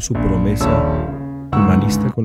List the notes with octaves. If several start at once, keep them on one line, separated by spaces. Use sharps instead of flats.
A#1
D#1 A#1 G3 C#5 A5 E6
C#3
G1 C#2 G#2 F#5 C#6 E6